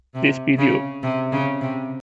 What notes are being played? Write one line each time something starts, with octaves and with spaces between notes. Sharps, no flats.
C3
C#3
C3
C#3
C3